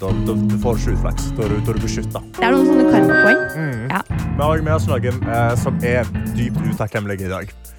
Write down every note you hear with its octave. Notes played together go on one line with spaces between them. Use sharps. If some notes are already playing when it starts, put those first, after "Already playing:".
A2 G#3
F1
C#3
A#2 D3
A1
F#3 F#4
D#4
C3 D5 G5
F#4 D#5 G6
E1 A1 B2 D3
F#2 A2
D1 A#2 D4
F2 E3 G3 A3
A#1 G#3 A3
D3 D#3 F#3 A3